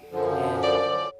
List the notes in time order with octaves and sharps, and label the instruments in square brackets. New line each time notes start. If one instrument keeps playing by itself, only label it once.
[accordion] F#2 D3 F3
[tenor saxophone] D5